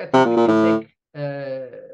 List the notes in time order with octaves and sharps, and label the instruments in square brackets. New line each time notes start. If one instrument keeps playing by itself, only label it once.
[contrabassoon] C3
A#2
A#2
A2